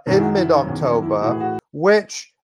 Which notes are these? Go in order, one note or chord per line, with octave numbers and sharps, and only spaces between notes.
F#2 D#3 F#3
E4
F#4
E4
D#4
E2 D#3 F#3 C#4
C#4
E4
A2 E3 F#4
G#4
F#4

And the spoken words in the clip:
in mid October, which